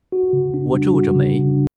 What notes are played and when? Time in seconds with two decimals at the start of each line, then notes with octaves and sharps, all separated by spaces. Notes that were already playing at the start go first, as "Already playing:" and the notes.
0.12 F#4
0.33 C#3
0.54 D4
0.74 G3
0.94 F#4
1.15 C#3
1.36 D4